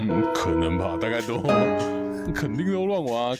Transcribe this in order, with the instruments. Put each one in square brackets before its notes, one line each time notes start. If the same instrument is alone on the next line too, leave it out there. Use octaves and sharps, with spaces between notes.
[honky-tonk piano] E4 A#4 B4
[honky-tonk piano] G2 [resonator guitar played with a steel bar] G#4 D#5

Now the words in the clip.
嗯，可能吧，大概都肯定都乱玩啊。